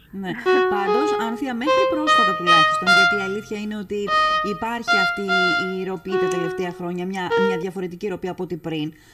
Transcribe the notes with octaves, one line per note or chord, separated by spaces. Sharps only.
F#4
G#4
C5
D#5
D#5
F5
D#5
F5
F5
F#4
A#4